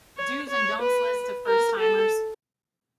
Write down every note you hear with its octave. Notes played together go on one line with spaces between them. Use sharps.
C#5
C#5
B4
A#4
A4